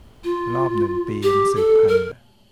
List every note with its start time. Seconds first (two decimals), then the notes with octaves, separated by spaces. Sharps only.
0.24 F4
1.23 G4
1.56 A4
1.88 A#4